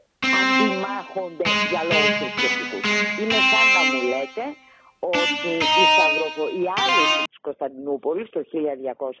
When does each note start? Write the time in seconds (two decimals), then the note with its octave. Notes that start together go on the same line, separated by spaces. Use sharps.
0.24 C4
1.46 G#3
1.92 G#3
2.38 B3
2.85 G#3
3.31 C4
5.15 D4
5.62 D#4
6.78 G4
6.89 F4
7.00 D#4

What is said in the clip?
αντιμάχονται για λόγους θρησκευτικούς. Είναι σαν να μου λέτε ότι η, σταυροφο... η άλωση της Κωνσταντινούπολης το 1204